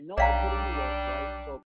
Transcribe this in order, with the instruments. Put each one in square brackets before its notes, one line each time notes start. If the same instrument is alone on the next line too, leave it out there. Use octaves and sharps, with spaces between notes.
[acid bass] B1 [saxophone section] G3 D4 [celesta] C#5 G5 A#5 [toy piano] D5 F5